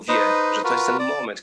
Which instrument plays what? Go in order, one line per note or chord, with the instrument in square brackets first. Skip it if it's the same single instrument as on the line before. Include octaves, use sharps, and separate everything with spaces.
[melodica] D#4 B4 C5 D#5
F4 F#4 A#4 B4
D5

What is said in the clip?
wie, że to jest ten moment,